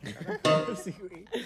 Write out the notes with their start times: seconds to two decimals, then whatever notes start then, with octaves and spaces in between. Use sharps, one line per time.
0.45 D#3